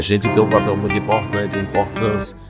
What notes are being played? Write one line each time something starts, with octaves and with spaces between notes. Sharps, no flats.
C2 C3 D#3 F4
D#4
F4
G4
F4
D#4
D#4
D4
G3